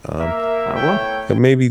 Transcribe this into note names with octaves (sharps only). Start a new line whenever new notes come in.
A#3 A#4 E5
A3 B3 E4 C#5 G5